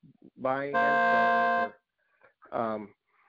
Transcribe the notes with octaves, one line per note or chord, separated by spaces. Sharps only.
A#3 C5